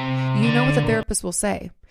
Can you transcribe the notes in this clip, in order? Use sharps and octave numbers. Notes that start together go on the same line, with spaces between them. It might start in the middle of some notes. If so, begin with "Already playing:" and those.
Already playing: C3
D3
A#2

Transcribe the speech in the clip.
You know what the therapist will say